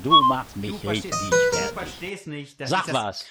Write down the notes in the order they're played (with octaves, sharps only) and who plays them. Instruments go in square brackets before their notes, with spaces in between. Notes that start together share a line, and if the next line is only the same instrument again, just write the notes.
[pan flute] C#6
C6
[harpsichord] D#5
B4
A#4